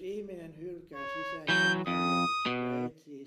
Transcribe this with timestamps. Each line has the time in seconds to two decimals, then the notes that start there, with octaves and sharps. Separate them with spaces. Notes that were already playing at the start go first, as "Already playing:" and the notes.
0.95 C#5
1.49 E3 F#3 G6
1.87 F2 D#6
2.46 B2